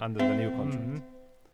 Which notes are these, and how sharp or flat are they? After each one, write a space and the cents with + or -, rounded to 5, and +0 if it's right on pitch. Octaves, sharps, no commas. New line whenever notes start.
C4 -30 E5 +20